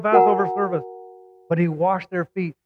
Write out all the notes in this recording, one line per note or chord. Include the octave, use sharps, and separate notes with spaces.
F#4 A#4 F#5 G#5 A#5